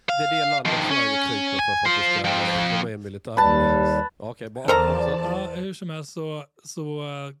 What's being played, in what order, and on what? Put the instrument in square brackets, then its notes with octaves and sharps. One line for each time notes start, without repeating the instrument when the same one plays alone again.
[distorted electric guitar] F5
D#3 F3
C#4
G#5
F4 C5
F3 C4
[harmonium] D#2 G3 [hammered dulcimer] B4 A5
[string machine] E2 D5 A5 [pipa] A4 A#4 A#5 [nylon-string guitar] C5